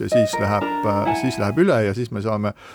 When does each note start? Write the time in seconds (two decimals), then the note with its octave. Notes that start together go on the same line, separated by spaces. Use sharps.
0.12 D#5
0.33 A#4
0.61 D4 A#4 A#5
1.05 E4 F#5 G#5 A5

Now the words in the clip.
ja siis läheb, siis läheb üle ja siis me saame